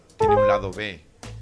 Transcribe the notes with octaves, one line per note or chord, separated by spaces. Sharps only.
A4
G#4
C5